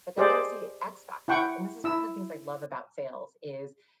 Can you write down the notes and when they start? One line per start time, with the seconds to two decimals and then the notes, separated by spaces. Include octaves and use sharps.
0.18 G4 G#4 C5 D5 D#5
1.28 E4 F#5 G5 C#6
1.84 E4 E6